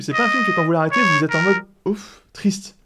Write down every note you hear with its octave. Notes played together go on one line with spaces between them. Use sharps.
D#5
C#5
A#4